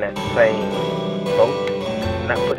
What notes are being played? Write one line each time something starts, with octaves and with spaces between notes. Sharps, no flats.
F#2 D3 G3 A4
F#2 E3 G3
G2 D3 G3 B4
F#3
A2
D3 G3 B4